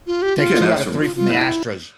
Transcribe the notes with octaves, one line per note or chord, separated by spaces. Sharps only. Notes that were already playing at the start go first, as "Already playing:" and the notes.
F4
G4
F4
F4
F4
E4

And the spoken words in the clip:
Take two out of three from the. Astros.